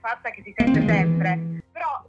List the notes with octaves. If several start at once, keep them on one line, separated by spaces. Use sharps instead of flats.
A#3
C4
D#3
G#3
E3